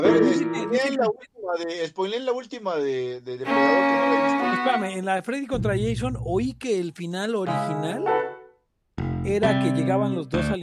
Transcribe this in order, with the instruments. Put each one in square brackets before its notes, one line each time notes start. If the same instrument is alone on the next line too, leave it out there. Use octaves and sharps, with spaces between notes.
[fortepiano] A#2 E3 E4 A#4
[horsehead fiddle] A#3 C#4
B3 F#4
[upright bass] B1 A2
[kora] C#3 G#3 E4
[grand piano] F#4 A4 B4
[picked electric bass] F1
C3 G3
D2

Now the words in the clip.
ver, Pero dice que- de, la última de, de Depredador que no la he visto. Pues espérame, en la de Freddy contra Jason oí que el final original era que llegaban los dos al